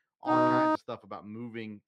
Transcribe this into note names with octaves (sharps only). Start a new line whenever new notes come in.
B2 D#4